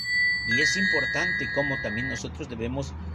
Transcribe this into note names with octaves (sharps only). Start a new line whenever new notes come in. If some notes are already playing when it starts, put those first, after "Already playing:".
Already playing: B6
G#6
A#6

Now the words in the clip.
y es importante cómo también nosotros debemos